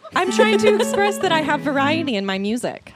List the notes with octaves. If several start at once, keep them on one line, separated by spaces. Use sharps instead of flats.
A3 G4 A4
C#5
C#3 E3 G#3
A2 C4